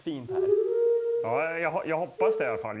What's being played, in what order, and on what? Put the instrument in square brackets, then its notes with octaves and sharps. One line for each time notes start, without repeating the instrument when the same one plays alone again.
[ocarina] F#4
G4
G#4
A4
A#4
A4